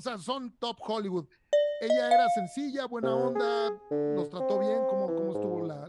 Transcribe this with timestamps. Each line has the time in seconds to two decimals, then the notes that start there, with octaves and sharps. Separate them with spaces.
1.53 D5
1.90 D#5
2.11 F5
3.03 C3
3.35 G#4
3.91 D3
4.40 C4
5.07 E3
5.34 G#2